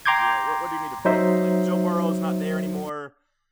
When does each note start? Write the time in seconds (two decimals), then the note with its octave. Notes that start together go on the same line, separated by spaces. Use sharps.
0.06 G5 A#5 C6 D6 G6 G#6
1.05 F#3 D#4 C5 E5